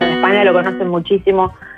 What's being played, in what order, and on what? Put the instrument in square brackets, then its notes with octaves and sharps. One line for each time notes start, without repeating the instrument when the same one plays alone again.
[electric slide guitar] B3 F#4